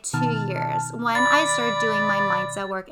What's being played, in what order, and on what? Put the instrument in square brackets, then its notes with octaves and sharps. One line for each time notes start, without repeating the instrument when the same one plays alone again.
[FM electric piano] B2 D#3 F6 [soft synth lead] A5
[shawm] D5 [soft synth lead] B5 [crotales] A6